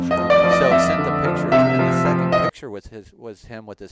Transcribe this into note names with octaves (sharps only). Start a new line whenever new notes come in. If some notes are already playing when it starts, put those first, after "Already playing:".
Already playing: F2
D#5
F3
D5
F3
D#5
F2 E5
D3
F3
C3 E5
F3
F3
D#5